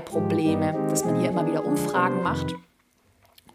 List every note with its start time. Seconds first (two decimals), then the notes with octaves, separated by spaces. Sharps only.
0.12 G#2 F3 G#3 G4
0.43 G2 D#3 G3 B3 D#4 G4
0.73 D#3 G#3 C4 D#4 G4
1.03 B2 G#3 C4 D#4 G#4
1.33 D#3 B3 D4 G#4
1.63 D3 F3 G#3 D4
1.93 C3 G3 B3 D4 C5
2.23 F2 C3 D#3 B4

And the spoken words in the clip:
Probleme? Dass man hier immer wieder Umfragen macht.